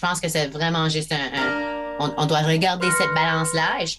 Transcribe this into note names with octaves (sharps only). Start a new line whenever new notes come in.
A#3 D4 A#4
B4 C6 F6 F#6 A#6 C#7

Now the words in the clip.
pense que c'est vraiment juste un, on, doit regarder cette balance-là et je